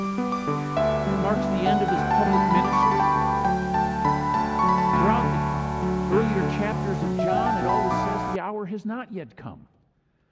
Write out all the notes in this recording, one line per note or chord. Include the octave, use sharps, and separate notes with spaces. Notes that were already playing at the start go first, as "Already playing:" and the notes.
Already playing: G3 D6
B3
D6
D3
D2 E5
G3
B3
D3 F#5
G5
D2
A5
G3
B5
B5
B3 A5
D6
C#6
D3 B5
A5
G5
D2
F#3 G5
D2 A5
D3 B5
D2 A5
F#3 C#6
B5
A5
D2
D3
D2
F#3
D2
D3
D2
F#3
E5
B1 F#5
G5
A5
B2
B5
B1 D6